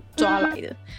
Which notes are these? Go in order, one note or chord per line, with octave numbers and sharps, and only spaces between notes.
D#4